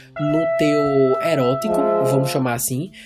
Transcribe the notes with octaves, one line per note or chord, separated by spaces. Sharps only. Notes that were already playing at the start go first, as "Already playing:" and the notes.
E5
F3 G#3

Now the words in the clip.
no teu erótico, vamos chamar assim.